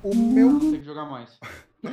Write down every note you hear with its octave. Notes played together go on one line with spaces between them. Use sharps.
A#3
C4
D4
D#4